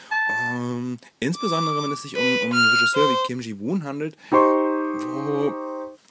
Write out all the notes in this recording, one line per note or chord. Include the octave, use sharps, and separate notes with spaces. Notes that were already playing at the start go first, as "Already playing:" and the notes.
A5
D6
B4
F6
C5
D#4 G4 C5 C6 C#6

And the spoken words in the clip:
ähm, insbesondere, wenn es sich um, um einen Regisseur wie Kim Ji-woon handelt, wo,